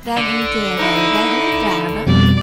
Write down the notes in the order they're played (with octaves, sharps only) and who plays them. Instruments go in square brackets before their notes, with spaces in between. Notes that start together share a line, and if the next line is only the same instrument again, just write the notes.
[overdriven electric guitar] D3
[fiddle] D#4 E4
[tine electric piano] F2 B2 G3 [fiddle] D5